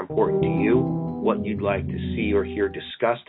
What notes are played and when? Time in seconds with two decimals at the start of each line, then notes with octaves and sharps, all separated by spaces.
0.10 D#3
0.25 G3
0.41 E3
0.58 C4
0.74 E3
0.90 E3
1.07 B3
1.22 G#3
1.38 G2
1.54 C#3
1.71 E2
1.87 F#3
2.03 E2
2.20 B3
2.35 G4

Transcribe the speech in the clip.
important to you, what you'd like to see or hear discussed